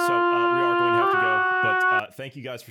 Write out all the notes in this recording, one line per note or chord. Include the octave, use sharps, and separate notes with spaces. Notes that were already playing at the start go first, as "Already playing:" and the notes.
Already playing: F4
G4
F#4